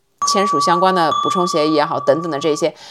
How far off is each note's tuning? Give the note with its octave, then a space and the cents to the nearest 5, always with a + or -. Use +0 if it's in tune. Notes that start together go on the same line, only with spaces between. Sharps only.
D6 -45
D6 +5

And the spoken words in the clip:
签署相关的补充协议也好，等等的这些，